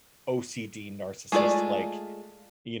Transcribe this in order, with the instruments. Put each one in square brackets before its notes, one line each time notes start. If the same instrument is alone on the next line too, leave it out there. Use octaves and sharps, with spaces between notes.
[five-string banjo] G#3 A3 F4 G#4 D5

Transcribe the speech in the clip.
OCD narcissist, like you